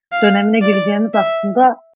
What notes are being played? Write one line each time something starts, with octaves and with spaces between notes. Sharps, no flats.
F5
D5
E5